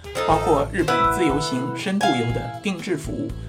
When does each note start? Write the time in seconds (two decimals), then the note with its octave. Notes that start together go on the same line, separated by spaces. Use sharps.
0.15 F3 D#4 A4
0.88 E4 B4 E5 F#5
2.01 F5 G#5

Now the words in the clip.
包括日本自由行、深度游的定制服务，